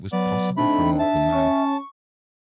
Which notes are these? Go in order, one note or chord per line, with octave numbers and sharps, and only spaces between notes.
F#3 B3 D5
D3 A3 C4 D4 D#4 B5
E5 A5
C#4 C#6